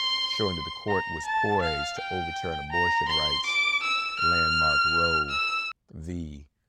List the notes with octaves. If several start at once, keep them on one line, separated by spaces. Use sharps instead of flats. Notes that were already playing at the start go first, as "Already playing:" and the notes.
Already playing: C6
A#5
A5
F5
G5
A#5
C6
D6
E6
F6
E6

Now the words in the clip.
showing that the court was poised to overturn abortion rights landmark Roe v.